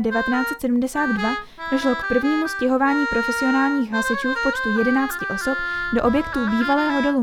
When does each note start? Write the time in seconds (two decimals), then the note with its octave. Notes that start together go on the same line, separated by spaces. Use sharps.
0.11 C5
0.33 A#4
0.95 G4
1.17 G#4
1.59 E4
1.81 E4
2.02 G4
2.23 G#4
2.44 G4
2.86 A#4
3.93 C5
4.03 C5
4.14 C#5
4.24 C5
4.36 A#4
4.56 C5
4.77 G4
4.99 G#4
5.11 F4
5.19 G4
5.42 F4
6.04 E4
6.19 E4
6.33 C#4
6.47 E4
6.61 F4
6.75 F4
6.89 E4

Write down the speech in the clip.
1972 došlo k prvnímu stěhování profesionálních hasičů v počtu 11 osob do objektů bývalého dolu